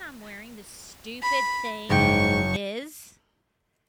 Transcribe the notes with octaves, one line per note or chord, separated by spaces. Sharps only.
B5
F#1 G#2 G5 C#6